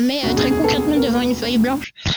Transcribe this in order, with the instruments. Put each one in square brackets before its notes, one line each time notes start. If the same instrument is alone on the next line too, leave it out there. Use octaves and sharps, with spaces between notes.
[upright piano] E1 D2 C#3 F#4
G#4
G#4
A4
G#4
A#4
B4